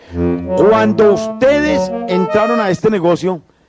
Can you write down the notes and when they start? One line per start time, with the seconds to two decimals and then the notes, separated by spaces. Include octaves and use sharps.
0.10 F2
0.45 F#3
0.70 A2
0.95 A3
1.42 D2
1.64 F#3
1.89 A#3
2.10 A4
2.29 D#5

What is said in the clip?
cuando ustedes entraron a este negocio,